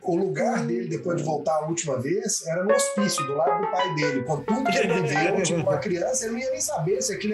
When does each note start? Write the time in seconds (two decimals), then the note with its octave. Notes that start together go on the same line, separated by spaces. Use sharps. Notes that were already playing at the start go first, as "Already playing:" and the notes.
0.39 A#3
1.04 B1
2.69 C#5
2.98 C5
3.18 D#6
3.47 G#4
3.63 A4
3.79 B5
4.02 B4
4.48 A4
4.66 F5
4.90 A#4
5.16 G5